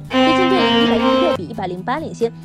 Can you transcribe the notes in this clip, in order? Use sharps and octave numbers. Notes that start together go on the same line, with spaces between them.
C4
A#3
C4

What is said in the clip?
掘金队以一百一十六比一百零八领先。